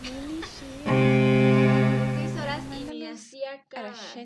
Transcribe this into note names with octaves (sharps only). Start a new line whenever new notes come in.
C3 G#3